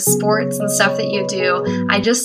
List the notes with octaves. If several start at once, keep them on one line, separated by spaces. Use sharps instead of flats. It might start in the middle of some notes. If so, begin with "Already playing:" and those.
C#3 F#3 B3 G#4
C#5
D#5
C#5
B4
G#4
G#2 F#3 B3 B4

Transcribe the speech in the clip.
sports and stuff that you do. I just